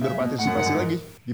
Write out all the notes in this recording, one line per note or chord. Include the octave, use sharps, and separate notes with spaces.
C#3 E5
B2
A2 F#5
F#2
G#2
F#2
G#2